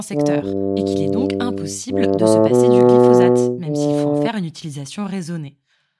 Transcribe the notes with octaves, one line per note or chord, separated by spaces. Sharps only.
D3
G2
G2
A2
B2
D3